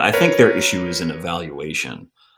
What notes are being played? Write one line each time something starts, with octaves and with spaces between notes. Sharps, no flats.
A#4 B4 C#5